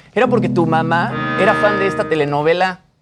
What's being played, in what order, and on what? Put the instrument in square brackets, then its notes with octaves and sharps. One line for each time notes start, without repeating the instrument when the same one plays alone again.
[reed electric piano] C3 G#3 B3
[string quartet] D#2 D#3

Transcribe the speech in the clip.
era porque tu mamá era fan de esta telenovela